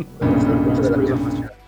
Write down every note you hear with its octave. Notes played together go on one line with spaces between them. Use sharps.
B1 G2 A#2 C#3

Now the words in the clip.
Loro sanno mia cosa faceva.